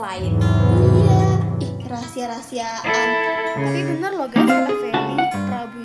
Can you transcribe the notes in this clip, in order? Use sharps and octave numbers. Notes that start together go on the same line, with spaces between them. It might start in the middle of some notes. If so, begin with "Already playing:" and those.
E2 G#2 C3 E3 F#3
E4 A4
C#3
A#3 D#4 F#4 G4
C4 C5 F5
G#4
C#2 C#3 F#4 A5
F#5
G2